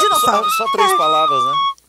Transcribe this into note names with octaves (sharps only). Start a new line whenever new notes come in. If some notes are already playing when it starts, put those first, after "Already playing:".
Already playing: D#6
D6
D#6
E6
C#6
C#6
D6
D#6
D6
C#6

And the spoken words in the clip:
Dinossauros. só três É. palavras, né?